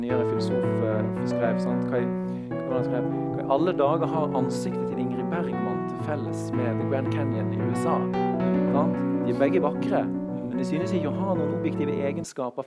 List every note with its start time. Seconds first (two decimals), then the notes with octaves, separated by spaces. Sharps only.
0.10 A2 A4
0.36 F#3
0.50 B4
0.63 A2
0.91 F#3
1.16 B2
1.31 D5
1.44 F#3
1.70 B2
1.97 F#3
2.24 B2
2.51 E3 C#5
2.70 B4
2.77 C#3
2.91 B4
3.04 E3
3.11 G4
3.31 C#3
3.58 E3
3.85 C#3
4.02 G4
4.12 F#3 A4
4.32 A4
4.38 B2
4.52 B4
4.66 F#3
4.71 A4
4.92 B2 G4
5.12 G4
5.18 F#3
5.32 A4
5.45 B2
5.53 F#4
5.72 E3
5.99 A2
6.26 E3
6.53 A2
6.80 E3
7.06 A2
7.33 F#3
7.59 B2
7.73 F#4
7.86 F#3
8.13 B2 G4
8.34 E4
8.40 F#3
8.54 D4
8.67 B2
8.73 D4
8.94 F#3 C#4
9.14 D4
9.21 B2
9.34 C#4
9.48 F#3
9.54 B3
9.74 B2 C#4
10.01 F#3
10.14 D4
10.28 B2
10.54 F#3 C#5
10.75 C#5
10.81 A2
10.94 D5
11.07 F#3
11.14 C#5
11.35 A2 B4
11.61 F#3
11.75 A4
11.88 A2